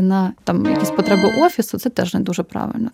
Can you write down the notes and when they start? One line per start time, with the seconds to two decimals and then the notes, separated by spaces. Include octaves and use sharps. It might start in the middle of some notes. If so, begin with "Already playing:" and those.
0.65 D3 D4 D#4 C5
1.02 A3 G6 C7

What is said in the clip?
на там якісь потреби офісу, це теж не дуже правильно.